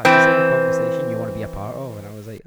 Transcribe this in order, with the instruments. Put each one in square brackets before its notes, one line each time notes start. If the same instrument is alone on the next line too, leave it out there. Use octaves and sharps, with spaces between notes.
[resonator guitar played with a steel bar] E3 C4